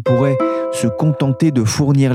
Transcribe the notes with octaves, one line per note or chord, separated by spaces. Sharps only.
C5
E4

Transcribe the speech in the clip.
pourrait se contenter de fournir